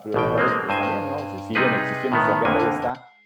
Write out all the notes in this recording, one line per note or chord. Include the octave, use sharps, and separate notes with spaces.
A1 B2 G5
G#3 A#3 C4
G2 C5 G#5
C3 G3 D#4 G#4 B4
A2 D#3 B3
F2 D3 A#3 G#5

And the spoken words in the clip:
prioritarios, pues también, ¿no? Si siguen existiendo, su agenda ahí está.